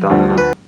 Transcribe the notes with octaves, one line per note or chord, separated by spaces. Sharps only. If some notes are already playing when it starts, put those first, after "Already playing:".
D2 D3 F3
B4